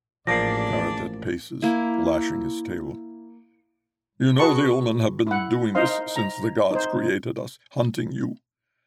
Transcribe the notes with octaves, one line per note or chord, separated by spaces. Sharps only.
A1 F3 A#3 D4 G#4 D5 A#6 C7
A#3 E4
F#4 G#4 B4 A5 C#6
E4 F#5
D#4 C5 D#5 F5 C6
A#5
D#4 C5